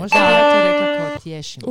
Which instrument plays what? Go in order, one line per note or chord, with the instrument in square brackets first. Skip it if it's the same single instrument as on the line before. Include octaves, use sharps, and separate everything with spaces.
[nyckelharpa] D4 D5 [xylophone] A5